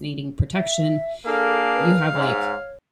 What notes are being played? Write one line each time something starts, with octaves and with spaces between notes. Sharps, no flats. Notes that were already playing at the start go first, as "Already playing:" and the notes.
E5
A#3 D4 G#4 A4 F5
B4
G#2 C#5